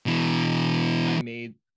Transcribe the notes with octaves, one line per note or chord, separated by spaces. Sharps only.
B2 E3